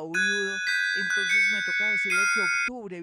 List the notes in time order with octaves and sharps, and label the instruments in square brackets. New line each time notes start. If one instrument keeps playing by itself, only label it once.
[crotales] F#6 G#6 D#7
G6 B6
F#6
G6 C#7
F6 C7 D#7